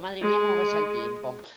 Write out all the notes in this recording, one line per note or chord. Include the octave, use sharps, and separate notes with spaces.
G#3